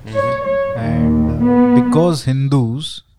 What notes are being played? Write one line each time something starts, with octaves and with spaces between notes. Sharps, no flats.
C#5
C#5
D#2
B3